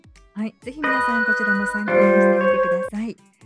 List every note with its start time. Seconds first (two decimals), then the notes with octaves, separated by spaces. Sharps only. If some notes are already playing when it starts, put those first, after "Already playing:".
0.84 B4 D#5 F#6
1.88 G3 F4 C5
2.41 C#5